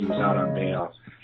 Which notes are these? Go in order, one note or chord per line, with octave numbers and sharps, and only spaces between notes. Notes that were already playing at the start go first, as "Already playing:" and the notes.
Already playing: G#3
D#5
C#3
C#5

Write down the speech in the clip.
He was out on bail,